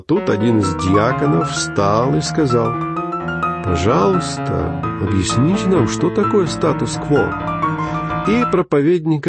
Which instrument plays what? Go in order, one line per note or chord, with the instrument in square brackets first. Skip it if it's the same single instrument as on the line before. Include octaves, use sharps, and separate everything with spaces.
[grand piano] F#3
B3
D#3 E6
D6
D#2
C#6
C#3 C6
D6
D#2
E6
E3 F6
D#2
D#2
D#2
D#2 E6
D6
E3
D6
F3 D#6
E6
E2
F6
F3 D#6
C#3
E2 E6
D#6
C#3 E6
C#3
E2
A2 D#6
A2
A#1 D#6
A3
A2
A3
A2 E6
A#1
D#3
A1
G2 F6
D#6
A1
D6
D#3 C#6
C6
A1
D6
A1 D6
D#6
A1
E6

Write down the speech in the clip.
тут один из диаконов встал и сказал, «Пожалуйста, объясните нам, что такое статус-кво». И проповедник